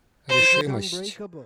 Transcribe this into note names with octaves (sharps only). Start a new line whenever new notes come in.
C5